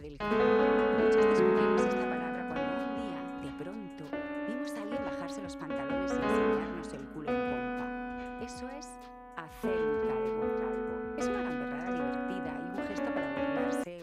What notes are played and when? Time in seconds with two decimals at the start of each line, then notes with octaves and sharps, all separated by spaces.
0.20 G#3
0.31 A3
0.40 B3
0.59 C#4
0.79 C#4
0.98 A3
1.18 G#3
1.38 F#3
1.57 G#3
1.78 B3
2.56 C#4
4.13 D4
4.92 C#4
5.70 C#4
5.90 C#4
6.10 B3
6.22 G#3
6.29 A3
7.28 B3
9.63 A3
10.02 A3
10.42 B3
11.20 B3
11.87 B3
12.00 C#4
12.78 D4
12.98 C#4
13.17 D4
13.37 C#4
13.57 B3